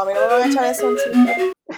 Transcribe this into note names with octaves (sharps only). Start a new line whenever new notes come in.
C5
B4
C#4
E5
G#4
C#5
B3
F5
F#4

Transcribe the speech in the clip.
a mí no me van a echar eso encima.